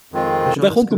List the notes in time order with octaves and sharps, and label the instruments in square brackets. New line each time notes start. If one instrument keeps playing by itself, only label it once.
[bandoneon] F2 D#3 G#3 C4 F4